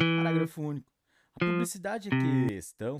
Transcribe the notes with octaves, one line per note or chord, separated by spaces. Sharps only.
E3
F3
C3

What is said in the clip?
Parágrafo único. A publicidade a que estão